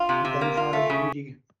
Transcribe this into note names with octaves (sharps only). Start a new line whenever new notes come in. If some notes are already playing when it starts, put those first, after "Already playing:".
Already playing: F4
C3
C3
A#3
F4
A3
C#3